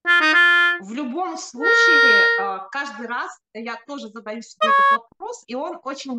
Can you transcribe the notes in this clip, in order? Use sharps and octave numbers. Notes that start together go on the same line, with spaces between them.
F4
D#4
F4
A#4
D#5
C#5